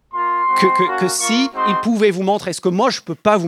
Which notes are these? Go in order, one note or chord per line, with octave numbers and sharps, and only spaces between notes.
A#3 F4 C6
G#3 C4 F#4
A#3 C#4 F#4
A#3 F4 C#6
G#3 C4 D#4 F#4 C6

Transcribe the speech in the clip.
que, que, si il pouvait vous montrer ce que moi je ne peux pas vous